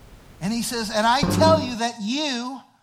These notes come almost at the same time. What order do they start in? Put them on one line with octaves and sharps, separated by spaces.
F3 G2 F#3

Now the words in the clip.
And he says, And I tell you that you